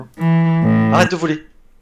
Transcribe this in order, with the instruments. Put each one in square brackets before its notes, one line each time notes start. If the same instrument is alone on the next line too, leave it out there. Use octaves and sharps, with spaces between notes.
[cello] E3
A2